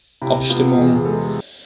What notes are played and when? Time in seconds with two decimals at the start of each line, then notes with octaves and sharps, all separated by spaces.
0.22 C3 E4
0.49 B3 F4
0.77 E2 G#4
1.05 G#3 A4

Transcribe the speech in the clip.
Abstimmung